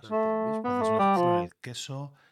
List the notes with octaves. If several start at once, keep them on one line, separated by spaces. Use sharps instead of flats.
A3
B3
A3
G3
F3